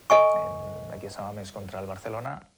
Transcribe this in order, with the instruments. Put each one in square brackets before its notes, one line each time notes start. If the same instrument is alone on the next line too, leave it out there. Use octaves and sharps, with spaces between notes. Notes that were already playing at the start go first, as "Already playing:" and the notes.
[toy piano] A4 D#5 G#5 C#6